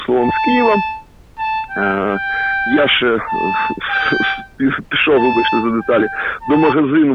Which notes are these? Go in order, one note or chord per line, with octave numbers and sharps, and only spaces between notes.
A5
A5
G5
G5
A5
G5
A5
G5
A5